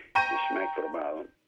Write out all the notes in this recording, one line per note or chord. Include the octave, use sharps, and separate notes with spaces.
G5 A#5 C#6 G6 A#6 D#7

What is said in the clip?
és megpróbálom,